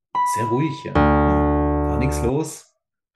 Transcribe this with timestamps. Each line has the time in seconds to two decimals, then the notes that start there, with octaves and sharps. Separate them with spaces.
0.15 B5
0.95 D2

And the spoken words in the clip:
sehr ruhig. Ja. Also war nichts los.